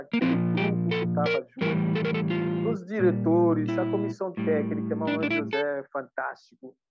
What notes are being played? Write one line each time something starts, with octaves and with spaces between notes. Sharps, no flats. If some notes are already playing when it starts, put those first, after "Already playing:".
A#3
A#2 F3 C4
G4
A4
A#4
A2 E3 G3 A#4
A4
A#4
A4
F4
A#2 G3
E4
A2 G3
D4
D4
E4
A4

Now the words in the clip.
aquele grupo que estava junto, os diretores, a comissão técnica, Manuel José, fantástico,